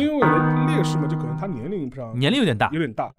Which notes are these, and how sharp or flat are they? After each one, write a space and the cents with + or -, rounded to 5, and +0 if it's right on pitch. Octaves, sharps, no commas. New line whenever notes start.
D#3 +0 B3 +0